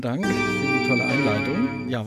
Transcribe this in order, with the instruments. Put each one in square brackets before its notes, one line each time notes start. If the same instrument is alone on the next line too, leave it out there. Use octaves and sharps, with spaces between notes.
[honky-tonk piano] B1 G#2 B2 [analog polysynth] G4 [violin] D7
[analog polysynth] C#3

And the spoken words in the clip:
Dank für die tolle Einleitung. Ja,